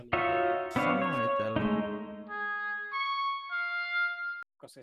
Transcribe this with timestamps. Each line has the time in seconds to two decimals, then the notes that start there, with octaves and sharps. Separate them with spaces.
0.13 D#4 F4 F#4 C#5 E5
0.76 B3 C4 D4 C#5 F5
1.02 C#5
1.56 G#3 A3 D#4
2.29 G#4
2.92 C#6
3.51 F5